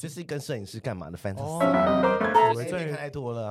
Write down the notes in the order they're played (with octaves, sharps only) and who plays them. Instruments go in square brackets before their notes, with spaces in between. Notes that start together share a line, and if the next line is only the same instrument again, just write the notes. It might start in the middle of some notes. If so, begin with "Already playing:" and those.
[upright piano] B1 C#4 C#5 [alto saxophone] E5
[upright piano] G1 E2 [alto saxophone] E5
[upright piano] C3 [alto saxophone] D#5
[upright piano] A#4 A#5 D6 [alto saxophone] C5
[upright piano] G1 G#6 [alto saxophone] A3
[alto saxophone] A4 [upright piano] E5 A5 [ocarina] A#5